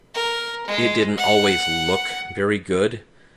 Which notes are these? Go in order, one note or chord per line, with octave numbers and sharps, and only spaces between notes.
A#4
G#3
F#5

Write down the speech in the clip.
it didn't always look very good.